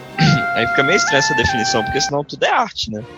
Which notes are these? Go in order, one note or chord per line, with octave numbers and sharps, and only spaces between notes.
G5
F5
A5
A5
G5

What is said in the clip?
Aí fica meio estranho essa definição, porque senão tudo é arte, né?